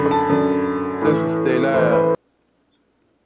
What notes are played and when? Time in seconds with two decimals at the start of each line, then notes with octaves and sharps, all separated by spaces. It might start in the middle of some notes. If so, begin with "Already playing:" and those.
Already playing: F#2 D3 B5
0.11 A5
0.29 F#2 D3
1.02 A2 E3
1.74 A2 E3 C5
1.92 B4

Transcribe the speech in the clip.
Pues, entonces, este, la.